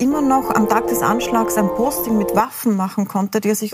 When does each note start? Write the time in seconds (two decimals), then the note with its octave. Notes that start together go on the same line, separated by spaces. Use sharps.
0.11 F3 A4 C5
0.35 A4 C5
0.48 A#3
0.53 A5
0.60 D#5 G5
0.77 A5
0.84 F3 D#5 G5
1.10 D5 F5
1.22 F3
1.34 D#5 G5
1.59 D#4 G5 A#5
1.83 F5 A5
1.96 F3
2.09 A#4 D5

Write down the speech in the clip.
immer noch am Tag des Anschlags ein Posting mit Waffen machen konnte, die er sich